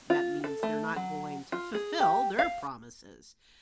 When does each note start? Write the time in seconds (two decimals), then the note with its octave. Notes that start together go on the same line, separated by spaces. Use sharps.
0.10 F4
0.44 A4
0.63 A3
0.96 F#3
1.52 F4
1.75 G#4
2.00 G4
2.39 F5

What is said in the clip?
That means they're not going to fulfill their promises.